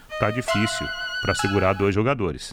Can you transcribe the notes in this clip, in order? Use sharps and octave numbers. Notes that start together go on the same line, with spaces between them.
D#5
E5 F5 C6 F#6
G#5 E6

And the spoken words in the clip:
tá difícil para segurar dois jogadores.